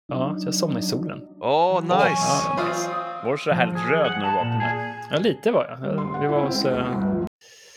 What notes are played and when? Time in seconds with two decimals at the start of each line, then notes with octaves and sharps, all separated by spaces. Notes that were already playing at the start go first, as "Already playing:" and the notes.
0.09 F#3 D4 D#4
1.70 E3 F#3
1.99 C#4 G#5
2.58 C4 F4 D5 F5 D#6
3.51 F3
3.75 G#4
4.05 F#5
4.24 A5
4.41 A#2
4.60 G#4
5.83 G3
5.98 C6
6.14 F#5
6.29 E4
6.43 C4
6.55 G#3
6.74 D2
6.92 G1
7.12 F3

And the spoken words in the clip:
Ja, så jag somnade i solen. Åh, Ja, nice! det var nice. Var du så härligt röd när du vaknade? Ja, lite var jag. Vi var hos eh,